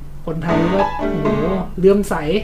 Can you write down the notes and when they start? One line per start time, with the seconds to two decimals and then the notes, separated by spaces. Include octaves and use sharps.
0.48 E2 G#2 A3 B3 D4
0.79 G#5 A5 B5
0.99 G3 A3 D4
1.25 A#2 G#3 A3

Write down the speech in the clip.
คคนไทยนี่ก็โอ้โหเลื่อมใส